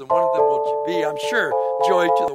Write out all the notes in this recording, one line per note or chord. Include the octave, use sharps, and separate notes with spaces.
C5 E5 A5 C6
A4 D5 A5
A4 D5 A5
A4 D5 A5
A4 D5 A5
A4 C5 F5 G#5 B5
A4 C5 F5 G#5 B5
A4 C5 F5 G#5 B5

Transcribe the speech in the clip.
and one of them will be, I'm sure, Joy to the